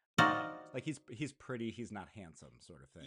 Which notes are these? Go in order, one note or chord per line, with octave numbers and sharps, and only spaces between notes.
D#4 F4 F#4 C5 D5 F5